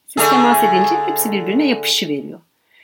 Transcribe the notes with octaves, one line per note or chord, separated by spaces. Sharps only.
D3 A3 G#4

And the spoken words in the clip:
Siz temas edince hepsi birbirine yapışı veriyor.